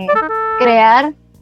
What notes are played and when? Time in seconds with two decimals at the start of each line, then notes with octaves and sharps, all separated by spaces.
0.08 D5
0.15 A4
0.22 D#4
0.29 A4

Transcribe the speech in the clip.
crear